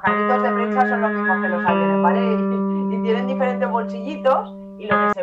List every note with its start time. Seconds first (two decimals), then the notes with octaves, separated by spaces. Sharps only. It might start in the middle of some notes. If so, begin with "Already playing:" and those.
0.07 G#3
1.68 G3
4.91 G#3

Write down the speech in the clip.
carritos de prensa son los mismos que los aviones, ¿vale? Y, tienen diferentes bolsillitos y lo que se